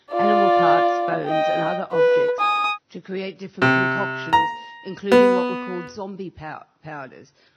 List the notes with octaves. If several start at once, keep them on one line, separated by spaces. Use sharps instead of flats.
F4 D5
D#5 G5
B4
G#5 D#6
C3
A#5
B3